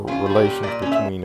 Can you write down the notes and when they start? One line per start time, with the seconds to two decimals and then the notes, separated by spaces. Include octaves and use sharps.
0.07 C#4 F4
0.26 G3
0.35 G4
0.45 A#2
0.63 A#2 D5
0.82 C#4
0.92 E5